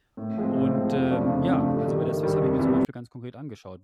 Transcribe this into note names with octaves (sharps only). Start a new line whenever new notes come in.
A2
F3 G#3 C4
A2
F3 G#3 C4
F2
C#3 F3 A3 D4
F2
C#3 F3 A3 D4
G2
D#3 G3
G2
D#3 G3
F2
C3 E3 G3 B3